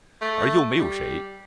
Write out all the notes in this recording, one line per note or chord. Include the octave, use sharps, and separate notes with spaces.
A3
G3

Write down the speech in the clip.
而又没有谁，